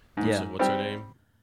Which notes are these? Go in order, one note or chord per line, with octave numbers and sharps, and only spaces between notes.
G#2
G3 C4 G4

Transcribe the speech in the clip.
What's, Yeah. her, what's her name?